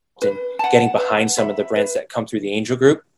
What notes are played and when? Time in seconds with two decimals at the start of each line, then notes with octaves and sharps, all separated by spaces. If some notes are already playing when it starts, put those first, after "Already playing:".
0.22 B4
0.59 F#5 A5
0.98 B4
1.37 E5 B5
1.76 B4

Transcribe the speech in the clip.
in getting behind some of the brands that come through the angel group